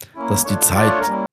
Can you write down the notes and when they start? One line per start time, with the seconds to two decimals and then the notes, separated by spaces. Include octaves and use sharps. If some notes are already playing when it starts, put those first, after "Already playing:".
0.15 A#3 C#4 E4
0.44 A3 D4 F4 C#5
0.74 A3 D4 F4 D5
0.87 C#5
1.00 A#4
1.05 G3 A#3 C#4 E4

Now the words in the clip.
dass die Zeit